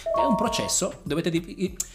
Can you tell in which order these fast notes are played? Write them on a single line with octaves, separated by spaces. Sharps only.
E5 D#5 C#6 A#5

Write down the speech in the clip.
È un processo, dovete di...